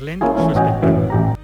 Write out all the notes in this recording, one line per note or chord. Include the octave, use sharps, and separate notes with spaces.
A#3 C#4 E4 F4 G#4
E3 A3 C#4 E4
A1 C#4 F#4 D#5 G5 G#5
F#2 A2 E3
A1 G4 A#5